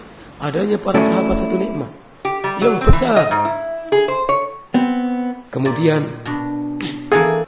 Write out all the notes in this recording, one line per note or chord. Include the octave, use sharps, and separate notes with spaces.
A3 C#4 E4 F#4 A4 D5
G4
G3
F#3
C4
E3
D#5
G#2
E4
G#4
C5
C#5
B3 C4
A#2 D5
B2 D4
E3 A#3 G#4 A4